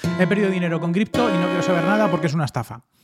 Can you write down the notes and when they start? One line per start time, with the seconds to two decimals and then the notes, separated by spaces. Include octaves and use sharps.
0.04 F3 E4
1.14 C#4 D#4 F#4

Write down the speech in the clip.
he perdido dinero con cripto y no quiero saber nada porque es una estafa.